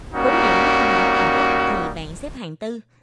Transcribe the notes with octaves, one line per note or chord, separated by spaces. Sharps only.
G3 A#3 C#4 D#4 F#4